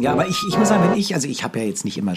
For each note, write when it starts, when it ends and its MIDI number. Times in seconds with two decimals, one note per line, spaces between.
0.03 0.20 41
0.03 0.20 47
0.23 0.48 87
0.51 0.94 44
0.51 0.94 49
0.51 0.94 55
0.51 0.94 58
0.51 0.94 66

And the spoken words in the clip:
Ja, aber ich, ich muss sagen, wenn ich, also ich habe ja jetzt nicht immer